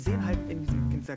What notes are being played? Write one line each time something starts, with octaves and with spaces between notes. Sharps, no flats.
G2
D4
D#2 C3